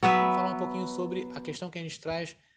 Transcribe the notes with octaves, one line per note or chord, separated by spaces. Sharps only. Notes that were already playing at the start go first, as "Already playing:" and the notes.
F#3 B3 B4 E5